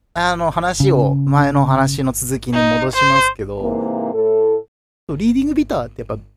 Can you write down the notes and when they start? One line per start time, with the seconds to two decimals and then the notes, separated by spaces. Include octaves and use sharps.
0.80 C#3
2.54 D#4
2.94 C5
3.61 G#2 C3 E3 A#3
4.14 A2 A4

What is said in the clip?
あの、話を、前の話の続きに戻しますけど、リーディングビターってやっぱ、